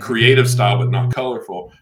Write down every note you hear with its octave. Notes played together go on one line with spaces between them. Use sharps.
B2